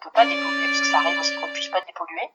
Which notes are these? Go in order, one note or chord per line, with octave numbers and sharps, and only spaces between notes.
C#4 D5